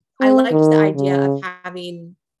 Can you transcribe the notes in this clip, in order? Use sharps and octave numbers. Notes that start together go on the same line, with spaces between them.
C4
D#3
C#3